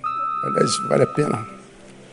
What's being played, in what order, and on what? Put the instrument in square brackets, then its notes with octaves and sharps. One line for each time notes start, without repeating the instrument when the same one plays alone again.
[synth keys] D#6 E6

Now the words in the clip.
aliás, vale a pena.